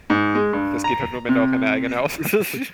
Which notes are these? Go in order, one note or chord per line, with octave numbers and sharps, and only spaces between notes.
G#2
G#3
G2
A#5
C3